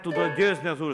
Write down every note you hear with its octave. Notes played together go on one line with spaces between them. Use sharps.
A4 B4 C#5 D5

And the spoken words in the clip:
tudod győzni az Úr